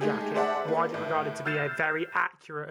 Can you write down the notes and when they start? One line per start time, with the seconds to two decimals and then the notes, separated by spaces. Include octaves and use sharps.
0.01 G#3 A3 D#4 G4 G#4
0.35 G#4 C5 D5 E5 F#5 A5
0.65 A#3 B4
0.94 A2
1.45 E6 F6 G6 A6 C7 E7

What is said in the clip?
Jacket, widely regarded to be a very accurate